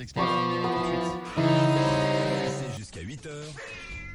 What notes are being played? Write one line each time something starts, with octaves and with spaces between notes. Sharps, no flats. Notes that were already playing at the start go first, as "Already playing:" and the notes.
F3 B3 B5 C#6 D6
E3 B3
C#3 E3 D#4 E4 A6 C#7
G3 C5 C#5